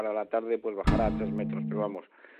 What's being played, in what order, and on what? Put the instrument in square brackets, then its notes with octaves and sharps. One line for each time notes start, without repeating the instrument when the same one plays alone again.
[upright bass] D#3 A3